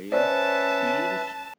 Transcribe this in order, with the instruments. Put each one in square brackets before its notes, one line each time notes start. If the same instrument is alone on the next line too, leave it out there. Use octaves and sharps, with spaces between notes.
[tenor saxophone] C#4 [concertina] B4 E5 [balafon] C5 D5 [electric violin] A5